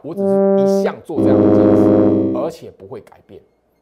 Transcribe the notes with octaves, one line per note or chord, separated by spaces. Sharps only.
G3
C2 G#2